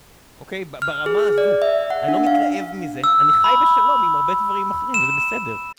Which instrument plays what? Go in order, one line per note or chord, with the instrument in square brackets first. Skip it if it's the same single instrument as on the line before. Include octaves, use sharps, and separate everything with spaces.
[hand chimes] F6
G#4
D5
E5
F#5
D4
F5
[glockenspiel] E6
B5
E7